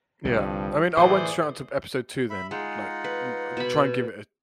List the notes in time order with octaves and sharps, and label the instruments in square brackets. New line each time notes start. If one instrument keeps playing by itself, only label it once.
[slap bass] C2 D3 [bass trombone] G2 [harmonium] F3
[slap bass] A2 [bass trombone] E3 [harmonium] G#4 D5 [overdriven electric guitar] C5
[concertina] E5 B5
[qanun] G#3 [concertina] D#4 F4 F#5
[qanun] B4
B2 B5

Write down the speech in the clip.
Yeah, I mean, I went straight on to episode two then, like to try and give it a